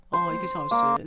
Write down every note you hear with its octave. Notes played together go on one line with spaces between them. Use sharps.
C5
A#3